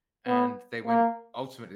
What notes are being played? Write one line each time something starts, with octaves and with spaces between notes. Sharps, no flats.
B3
A#3